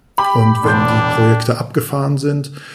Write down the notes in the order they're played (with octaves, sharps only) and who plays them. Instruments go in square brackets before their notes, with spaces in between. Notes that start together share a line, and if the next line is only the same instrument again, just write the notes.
[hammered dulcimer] G4 [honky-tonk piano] B5
[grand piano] E1 C6 G6 [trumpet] D4